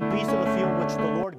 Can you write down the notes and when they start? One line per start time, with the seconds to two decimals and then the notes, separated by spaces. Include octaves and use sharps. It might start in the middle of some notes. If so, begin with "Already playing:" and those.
Already playing: D3 A3 E4
0.11 A3
0.28 C#4
0.46 A3
0.63 D3
0.81 A3
0.98 A3